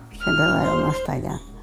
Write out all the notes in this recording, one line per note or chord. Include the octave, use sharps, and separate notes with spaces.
F6
C5